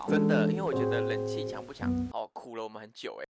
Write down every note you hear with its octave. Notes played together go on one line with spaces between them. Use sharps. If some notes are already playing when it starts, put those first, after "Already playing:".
E3 G#3 C#4 D4 F#4 A4
A2 C4 F#4 G#4 C5 C#5
C2 F#2 B3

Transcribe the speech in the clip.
哦。真的，因为我觉得冷气强不强哦，苦了我们很久哎。